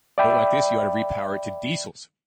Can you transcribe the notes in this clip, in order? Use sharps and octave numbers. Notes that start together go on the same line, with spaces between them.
D5 E5 G5 B5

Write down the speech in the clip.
boat like this, you ought to repower it to diesels.